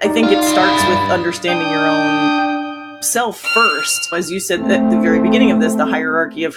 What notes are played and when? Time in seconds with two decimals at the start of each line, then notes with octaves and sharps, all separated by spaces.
0.05 D#4 G4 D5
0.23 F4
0.43 G#4 F5
0.61 E4 G#4
0.77 G2 D5 A6
1.47 D4 G5 D#6 G6
3.44 F6
4.57 A3 C4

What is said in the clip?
i think it starts with understanding your own self first as you said at the very beginning of this the hierarchy of